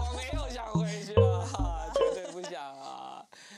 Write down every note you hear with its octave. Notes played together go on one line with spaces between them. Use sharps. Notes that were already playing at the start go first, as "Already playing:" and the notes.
Already playing: D2
G1
E3
G2 A#4 C5
G1
C#5
A#4 C5